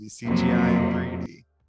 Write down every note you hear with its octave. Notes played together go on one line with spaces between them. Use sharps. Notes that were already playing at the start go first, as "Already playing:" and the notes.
F2 C3 F#3 A#3